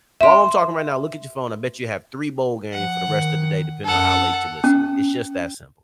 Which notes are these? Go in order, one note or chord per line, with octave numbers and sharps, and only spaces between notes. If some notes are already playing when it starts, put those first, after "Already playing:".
E5 C6
F3 F#5
D#3
F#2 A4 F#5
C#4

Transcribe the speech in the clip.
While I'm talking right now, look at your phone. I bet you have three bowl games for the rest of the day, depending on how late you're listening. It's just that simple,